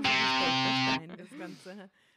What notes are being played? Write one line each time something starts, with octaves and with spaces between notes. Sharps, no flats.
C3